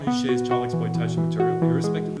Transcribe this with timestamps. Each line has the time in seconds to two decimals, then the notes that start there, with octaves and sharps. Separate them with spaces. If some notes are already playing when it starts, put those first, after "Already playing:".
0.07 B3
0.29 F#4
0.51 F#4
0.73 E3
0.95 E3
1.17 E3
1.40 F#4
1.62 E3
1.84 G#3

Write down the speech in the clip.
who shares child exploitation material, irrespective of